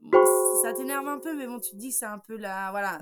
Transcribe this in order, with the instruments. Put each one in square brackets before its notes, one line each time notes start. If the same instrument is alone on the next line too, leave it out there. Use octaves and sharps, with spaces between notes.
[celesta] F#4 G#4 C5 G5 B5 C#6